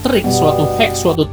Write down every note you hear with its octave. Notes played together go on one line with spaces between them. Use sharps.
B2 G3 B3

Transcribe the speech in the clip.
trik, suatu hack, suatu